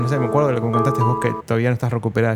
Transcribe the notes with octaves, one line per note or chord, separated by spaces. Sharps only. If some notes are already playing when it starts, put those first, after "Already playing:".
Already playing: A3 E4 G#4 D6
A3 E4 G#4
A3 E4 G#4 D6
B5